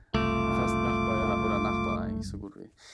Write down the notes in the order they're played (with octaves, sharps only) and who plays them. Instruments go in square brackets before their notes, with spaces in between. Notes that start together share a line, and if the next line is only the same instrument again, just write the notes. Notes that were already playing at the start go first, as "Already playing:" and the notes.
[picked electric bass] F#1 C2 [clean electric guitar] A3 [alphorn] F4 [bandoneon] D6